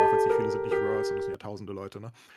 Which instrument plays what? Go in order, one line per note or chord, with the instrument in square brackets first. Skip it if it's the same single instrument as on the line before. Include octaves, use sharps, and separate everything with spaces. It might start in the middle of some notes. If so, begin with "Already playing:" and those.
Already playing: [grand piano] G4 [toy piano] A4 D#5 A5
[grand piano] G4 A#4
G4 A#4